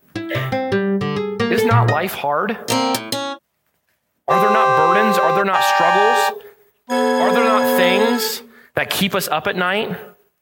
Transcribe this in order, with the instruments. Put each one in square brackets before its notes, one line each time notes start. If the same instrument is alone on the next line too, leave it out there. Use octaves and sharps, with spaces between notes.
[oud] E4
C3
C4
G3
D3
G#4
A#3
A4
A#2
D#5
[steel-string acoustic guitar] D3 A#3 C4
A2
C#4
[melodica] G4 C5
D5 G5 G#5 A#5
[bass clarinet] B3 [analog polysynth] A4 G#6 [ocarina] C5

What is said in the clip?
Is not life hard? Are there not burdens? Are there not struggles? Are there not things that keep us up at night,